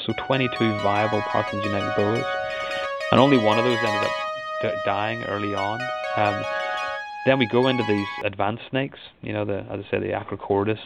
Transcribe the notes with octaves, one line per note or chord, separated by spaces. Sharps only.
F#5
D#5
C#6
B5
G#5
G#5
D#5
C#5
D#5
F#5
D#5
F#5
D#5
F#5
D#5
C#5
D#5
B5
C#6
G#5
B5
D#5
D#5
F#5
D#5
C#5
D#5
G#5
F#5
G#5
C#6
B5
C#6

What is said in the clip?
So 22 viable parthenogenetic boas, and only one of those ended up d- dying early on. Um, then we go into these advanced snakes, you know, the as I say, the Acrochordus,